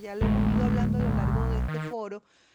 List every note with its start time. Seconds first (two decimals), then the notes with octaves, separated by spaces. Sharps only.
0.21 D1 A1 G#3 A3
1.00 B1
1.68 D#3